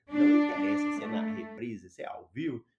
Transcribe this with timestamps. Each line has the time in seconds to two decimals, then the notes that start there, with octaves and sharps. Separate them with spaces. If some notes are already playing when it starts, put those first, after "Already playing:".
0.12 D4
0.55 D4
0.99 A3